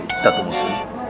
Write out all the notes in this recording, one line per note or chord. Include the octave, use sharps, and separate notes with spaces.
F#5
F#4 A4 D5 F5 A5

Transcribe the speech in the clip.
だと思うんですよね。